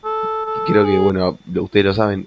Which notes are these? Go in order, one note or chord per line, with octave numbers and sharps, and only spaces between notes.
A4
A4
G#4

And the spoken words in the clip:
Y creo que, bueno, ustedes lo saben.